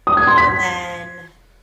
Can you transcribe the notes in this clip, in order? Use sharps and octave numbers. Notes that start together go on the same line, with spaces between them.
D#6
G#6
C6
B6